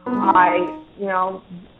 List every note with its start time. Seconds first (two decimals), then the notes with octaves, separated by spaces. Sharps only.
0.06 B3
0.15 G#3
0.23 E4
0.32 D#4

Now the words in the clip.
I, you know,